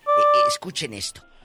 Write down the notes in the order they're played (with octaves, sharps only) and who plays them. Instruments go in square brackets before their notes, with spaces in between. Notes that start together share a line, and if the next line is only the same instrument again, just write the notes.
[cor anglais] D5